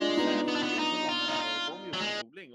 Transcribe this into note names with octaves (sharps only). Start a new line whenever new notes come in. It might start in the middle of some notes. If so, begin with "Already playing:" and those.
Already playing: G#3 D4 F4
B3 D#4
B3
D4
B3
D#4
F4
D#4
F4
F#3
G#3